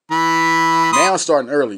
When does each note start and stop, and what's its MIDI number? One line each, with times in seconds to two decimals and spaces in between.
0.11 0.90 52
0.11 0.90 83
0.93 1.06 83
0.93 1.06 84
0.93 1.06 87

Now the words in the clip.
Now starting early.